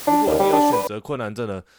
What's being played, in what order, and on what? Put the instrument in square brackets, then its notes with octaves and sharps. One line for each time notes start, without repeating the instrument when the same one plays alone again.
[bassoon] D4
D#2
G3
D4
B4